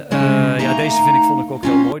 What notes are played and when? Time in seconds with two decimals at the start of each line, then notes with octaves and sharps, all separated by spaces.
0.11 C#3 G#3 C#4
0.59 A3 A#3 D#4 A#5
1.63 C4 C#4 F4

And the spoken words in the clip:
uh, ja, deze vind ik, vond ik ook heel mooi,